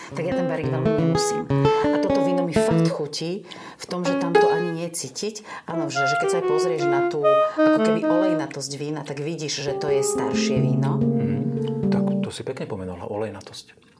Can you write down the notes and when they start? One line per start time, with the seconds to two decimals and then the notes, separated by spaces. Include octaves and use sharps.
0.12 C#3
0.32 C4
0.64 C3
0.86 A3
0.98 E3
1.15 G#4
1.50 C#3
1.65 A4
1.84 D4
2.10 C#4
2.56 A3
2.71 E3
4.05 C#4
4.35 G#4
5.70 E4
5.96 F5
6.23 G4
6.41 F#4
6.78 F4
7.24 D#5
7.58 D#4
7.78 A3
8.02 D#4
9.68 G4
9.88 G#4
10.15 C4
10.33 A3
10.56 C#3
11.01 A#3
11.57 A4
11.83 G3